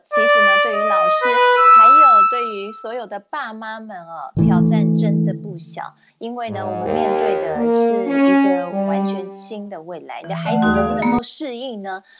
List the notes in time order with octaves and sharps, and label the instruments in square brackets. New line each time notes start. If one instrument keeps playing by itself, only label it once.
[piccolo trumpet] D5
D#5
B4
E6
[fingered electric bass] D3 E3 A3
[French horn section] G#2
D#2
A#3
C#4
G3
[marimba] E3
D3 A3 F#5 A5
D#2 D#4 F#4 C6
G#4 D5 F5
D3
A#3 B3